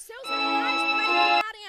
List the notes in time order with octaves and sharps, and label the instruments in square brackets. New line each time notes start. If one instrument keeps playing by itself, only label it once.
[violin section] C#4 E4 A4 E6
E6
D4 F4 G#4